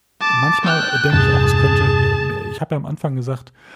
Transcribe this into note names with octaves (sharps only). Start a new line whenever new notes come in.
A5 D6
G5 F#6
E2 G2 C3 G#4 A5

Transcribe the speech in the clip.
manchmal denke ich auch, es könnte, ich habe ja am Anfang gesagt,